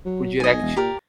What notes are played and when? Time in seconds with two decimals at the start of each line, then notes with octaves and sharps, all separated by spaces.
0.05 F#3
0.40 B1 D#5 G#5
0.61 E1
0.77 A#2 G4 A#4 D5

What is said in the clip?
por direct.